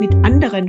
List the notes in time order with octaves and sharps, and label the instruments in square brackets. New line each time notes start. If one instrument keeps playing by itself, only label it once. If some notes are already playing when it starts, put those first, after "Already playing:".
Already playing: [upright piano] G4
[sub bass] F#2
F2
F2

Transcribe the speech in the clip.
mit anderen